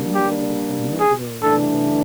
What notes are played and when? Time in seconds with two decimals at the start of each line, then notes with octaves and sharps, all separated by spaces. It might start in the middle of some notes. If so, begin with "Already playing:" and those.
Already playing: G3 A#3 D4
0.15 G4
1.00 G#4
1.42 G2 E3 A3 D4 A4